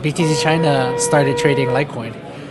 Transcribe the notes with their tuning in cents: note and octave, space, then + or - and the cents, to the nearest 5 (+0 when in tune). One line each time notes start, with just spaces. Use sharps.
A#4 +45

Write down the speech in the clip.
BTC China started trading Litecoin.